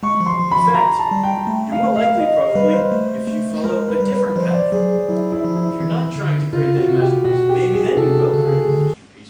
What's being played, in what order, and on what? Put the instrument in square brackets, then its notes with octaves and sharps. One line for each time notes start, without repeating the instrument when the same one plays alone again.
[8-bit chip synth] G#3 [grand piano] C#6
[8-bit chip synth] F3
[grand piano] C6
[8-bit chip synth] F3
[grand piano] B5
[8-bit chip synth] F3
[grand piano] A#5
A5
[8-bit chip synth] G3
[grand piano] G5
[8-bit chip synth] A3
[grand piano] F5
[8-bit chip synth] A3
[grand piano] F5
D#5
[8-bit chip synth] G3 [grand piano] B4
[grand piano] C5
[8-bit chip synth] A3
A3
[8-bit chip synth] G#3 [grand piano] A#4
[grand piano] B4
[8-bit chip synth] G3
[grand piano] B4
[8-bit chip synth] F3 [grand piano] C5
[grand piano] D5
[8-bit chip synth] F#3 [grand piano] G#4
[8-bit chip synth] F#3 [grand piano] E4
[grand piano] E4
[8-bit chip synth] F3
[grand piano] E4
[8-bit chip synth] E3
D3
[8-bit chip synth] C#3 [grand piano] F4
[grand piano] F#4
[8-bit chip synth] C3
[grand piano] G4
[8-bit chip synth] B2 [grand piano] F#4
[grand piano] G4
G#4
[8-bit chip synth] C3 [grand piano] A4
[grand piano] A4
[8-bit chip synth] C#3
[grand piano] G#4
[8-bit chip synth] D3